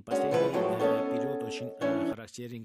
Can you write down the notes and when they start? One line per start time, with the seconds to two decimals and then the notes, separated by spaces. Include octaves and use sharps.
0.11 G#3 C#4 D4 F#4
0.31 E3 F3 G#3 G#4 B4
0.53 A2 F3 F#3 G#3 A3
0.79 B3 C#4 A4 C#5 D#5
1.81 E3 C#4 D4